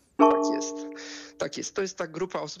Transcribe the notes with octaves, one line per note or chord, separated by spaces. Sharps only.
D4 G#4 A#4 E5 A5 C#6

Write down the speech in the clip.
Tak jest. Tak jest. To jest ta grupa osób.